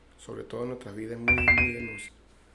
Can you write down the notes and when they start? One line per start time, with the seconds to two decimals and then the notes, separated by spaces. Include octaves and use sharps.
1.28 D7
1.38 E7
1.48 C7
1.58 D#7